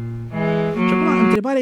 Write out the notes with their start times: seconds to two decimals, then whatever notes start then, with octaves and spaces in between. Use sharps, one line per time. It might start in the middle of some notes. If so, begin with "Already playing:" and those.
Already playing: A#2
0.33 E3 G#3
0.78 F#3 A#3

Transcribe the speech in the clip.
Și acum, întrebarea